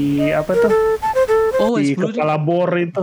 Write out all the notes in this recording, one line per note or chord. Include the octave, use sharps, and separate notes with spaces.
D#5
A#4
A4
A5
C5
A4
C5